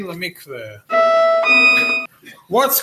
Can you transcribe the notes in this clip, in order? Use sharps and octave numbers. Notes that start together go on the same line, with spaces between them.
E5
D#6